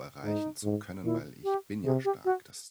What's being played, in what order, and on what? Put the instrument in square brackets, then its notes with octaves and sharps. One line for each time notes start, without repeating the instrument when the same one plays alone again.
[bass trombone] G#2 [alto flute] D#4
[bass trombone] G#2
[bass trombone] A#2 [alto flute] E4
[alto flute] G4
[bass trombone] C3 [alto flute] G#4
[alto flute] G4
F#4